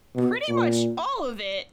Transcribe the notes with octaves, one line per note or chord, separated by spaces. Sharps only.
B2
A#2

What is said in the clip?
pretty much all of it.